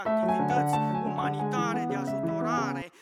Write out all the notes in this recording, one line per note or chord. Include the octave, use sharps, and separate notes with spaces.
A3 E5
F#3
G#5
D3
F#5
D3
A3 A5
F#3 G#5
D3
F#5
D3
G#3 G#5
E3
B3 F#5
C#3
G#3 E5
E3
E5
B3
G#5
C#3